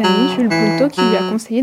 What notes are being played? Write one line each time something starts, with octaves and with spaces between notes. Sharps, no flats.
F#3
E3
F#3